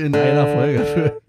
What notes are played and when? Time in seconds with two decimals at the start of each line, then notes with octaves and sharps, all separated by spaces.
0.13 D3
0.77 D3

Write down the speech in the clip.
in einer Folge für